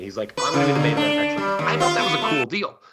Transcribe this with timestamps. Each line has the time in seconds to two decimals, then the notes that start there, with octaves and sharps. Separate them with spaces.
0.37 B4
0.54 C#3
0.75 D3
0.97 D4
1.37 G3
1.59 D#2
1.80 F4
1.99 B3
2.22 A3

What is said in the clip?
He's like, I'm going to be in the main event next WrestleMania. I thought that was a cool deal.